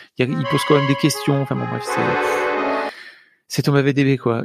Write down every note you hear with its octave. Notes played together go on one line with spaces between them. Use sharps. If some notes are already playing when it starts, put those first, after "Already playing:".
C4
C#5 B5 C6
G#4
C4 G#4
D4 F#4 G#4 A4 B4 C5
A3 C#4 D4 D#5